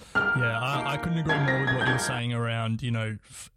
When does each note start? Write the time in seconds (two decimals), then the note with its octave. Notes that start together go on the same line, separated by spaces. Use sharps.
0.15 F3 A#3 D#4 G4 A#4 F6
0.72 F3 A#3 D#4 G4 A#4
1.29 F3 A#3 D#4 G4 A#4 G#6
1.48 A#6
1.67 G#6
1.81 G6
1.86 F3 A#3 D#4 G4 A#4 G#6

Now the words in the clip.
Yeah, I, I, couldn't agree more with what you were saying around, you know, f-